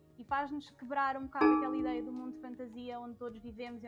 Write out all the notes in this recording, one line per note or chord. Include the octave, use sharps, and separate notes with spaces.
D#4 G#4 A#4 G#5 A5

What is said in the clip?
e faz-nos quebrar um bocado aquela ideia do mundo de fantasia onde todos vivemos e